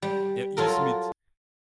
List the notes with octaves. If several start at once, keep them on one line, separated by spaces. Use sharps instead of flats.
G3
F#3 F4 A4 A#4